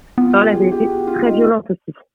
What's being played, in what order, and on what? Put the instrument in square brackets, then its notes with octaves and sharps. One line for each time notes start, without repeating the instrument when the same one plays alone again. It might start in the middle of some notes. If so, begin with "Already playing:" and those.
[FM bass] B3 [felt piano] F4
[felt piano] G4
G#4
G4
F#4
F4
D#4